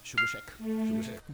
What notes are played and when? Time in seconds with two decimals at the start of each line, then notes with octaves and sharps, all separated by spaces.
0.18 F6 C7 F7
0.58 A3